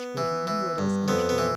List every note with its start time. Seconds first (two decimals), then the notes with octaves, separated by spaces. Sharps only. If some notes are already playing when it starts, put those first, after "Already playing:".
Already playing: B3
0.17 E3
0.47 E3
0.78 G2
1.08 F2 B3
1.29 B3
1.38 E3